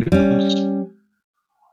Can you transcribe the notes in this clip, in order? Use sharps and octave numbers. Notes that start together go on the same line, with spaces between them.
G3 C#4